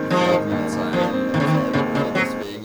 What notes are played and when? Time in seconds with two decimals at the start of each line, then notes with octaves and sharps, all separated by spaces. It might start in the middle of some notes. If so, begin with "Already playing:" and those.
Already playing: D#2 D#3 G#3 C4
0.10 F3 G#3
0.31 D#3
0.52 D#2
0.72 D#2
0.92 F3 C4
1.13 C4
1.34 D#2 D#3
1.40 C#3
1.47 D#3
1.54 C4
1.73 D#2 C#3
1.94 C#3 G#3
2.15 F#3 C4